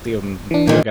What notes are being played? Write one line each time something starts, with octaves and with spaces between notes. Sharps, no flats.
E3 D4
A#2 D#3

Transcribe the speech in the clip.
tío? Un tío que